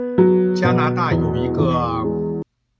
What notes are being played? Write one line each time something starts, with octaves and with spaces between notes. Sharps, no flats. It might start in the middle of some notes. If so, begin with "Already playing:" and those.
Already playing: B3
F#3
B2
E2
E2
G#3